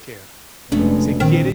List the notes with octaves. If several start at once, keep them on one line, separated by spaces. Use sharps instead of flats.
F1 G2 B2 G#3 A3 C#4 D4
A#1 D#3 C4